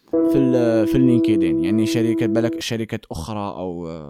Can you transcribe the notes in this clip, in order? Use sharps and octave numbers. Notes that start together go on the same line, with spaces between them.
E4 B4